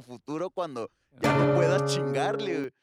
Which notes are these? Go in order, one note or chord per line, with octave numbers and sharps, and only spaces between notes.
C#3 D4